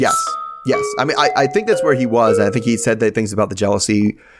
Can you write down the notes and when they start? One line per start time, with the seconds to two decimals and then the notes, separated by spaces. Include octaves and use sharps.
0.08 E6
0.27 D#6
0.74 G#4
1.24 F#5
1.72 C5
2.27 A#4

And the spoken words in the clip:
Yes, yes. I mean, I, I think that's where he was. I think he said that things about the jealousy